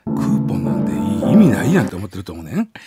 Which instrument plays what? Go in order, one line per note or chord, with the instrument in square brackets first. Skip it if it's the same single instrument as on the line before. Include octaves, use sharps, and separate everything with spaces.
[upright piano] D#2 C#3 E3 [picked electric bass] A3
[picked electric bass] A3
[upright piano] G1 G2 E3 [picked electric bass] A3
[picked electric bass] A3
[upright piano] E2 B2 G3 C4 [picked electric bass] A3
[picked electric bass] B3
C4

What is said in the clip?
クーポンなんて意味ないやんって思ってると思うね。